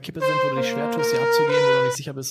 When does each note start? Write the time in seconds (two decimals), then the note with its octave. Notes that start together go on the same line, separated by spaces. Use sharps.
0.20 C5
0.56 A#3
0.98 A#4
1.48 B4